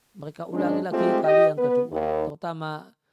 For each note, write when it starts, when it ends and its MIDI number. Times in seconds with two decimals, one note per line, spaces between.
0.53 0.78 44
0.53 0.78 51
0.53 0.78 56
0.53 0.78 61
0.53 0.78 62
0.91 1.18 56
0.91 1.18 57
0.91 1.18 60
0.91 1.18 65
0.91 1.18 67
1.24 1.46 67
1.24 1.46 75
1.57 1.81 59
1.57 1.81 71
1.91 2.24 39